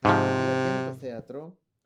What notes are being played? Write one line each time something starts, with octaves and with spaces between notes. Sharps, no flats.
G#2 C3 F3